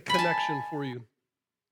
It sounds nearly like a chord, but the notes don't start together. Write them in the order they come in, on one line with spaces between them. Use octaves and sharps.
B5 G#5 A5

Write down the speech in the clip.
connection for you.